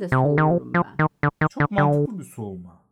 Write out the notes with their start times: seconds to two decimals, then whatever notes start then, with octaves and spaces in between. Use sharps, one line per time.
0.12 C3
0.25 D3
0.38 D#3
0.51 F3
0.74 F3
0.99 D#3
1.23 D3
1.41 D#3
1.60 D3
1.78 D3